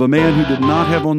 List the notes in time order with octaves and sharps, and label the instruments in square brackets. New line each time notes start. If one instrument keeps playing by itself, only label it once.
[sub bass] B1 [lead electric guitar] G2 B3 [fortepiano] A#4 B4
[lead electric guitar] F#2 E4
[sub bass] G2 [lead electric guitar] G#3 G4 [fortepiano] C6
[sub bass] F2 [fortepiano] D5